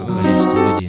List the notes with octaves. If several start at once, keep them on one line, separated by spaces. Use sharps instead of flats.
F#3
C4 D#4
F#4
G4 A4